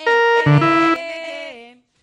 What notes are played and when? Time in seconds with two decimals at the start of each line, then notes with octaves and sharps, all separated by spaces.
0.06 A#4
0.46 D3
0.61 E4